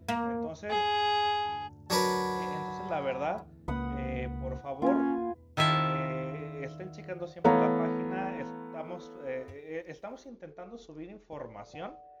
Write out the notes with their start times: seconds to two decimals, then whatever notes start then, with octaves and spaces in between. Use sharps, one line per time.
0.08 A#3
0.70 G#4
1.90 F#3 D4 A#4 B4
3.68 C#2 A#3 B4 F#5 D#6
4.82 A#3 C#4 F4 G#5
5.57 D#3 E4 F4 E5 A5
7.44 E3 A3 B3 C#5 F5 A#5